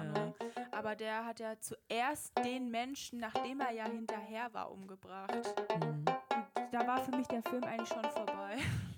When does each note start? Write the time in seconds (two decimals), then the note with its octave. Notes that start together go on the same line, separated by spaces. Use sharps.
0.15 G#3
0.41 A#3
0.56 B3
0.73 C#4
2.37 B3
3.35 C4
3.61 B3
3.86 A#3
4.09 A3
5.29 B3
5.33 A#3
5.45 G#3
5.57 G#3
5.70 A3
5.82 A#3
6.07 C4
6.31 C#4
6.56 B3
6.80 B3
6.97 C4
7.13 D4
7.30 E4
7.46 F4
7.62 E4
7.79 F4
7.91 E4
8.04 D4
8.16 E4
8.28 D4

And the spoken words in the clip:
Ahnung. Aber der hat ja zuerst den Menschen, nachdem er ja hinterher war, umgebracht. Hm. Und da war für mich der Film eigentlich schon vorbei.